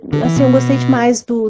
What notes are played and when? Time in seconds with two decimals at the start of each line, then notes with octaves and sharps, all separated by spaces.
0.13 D3
0.25 E3
0.36 B2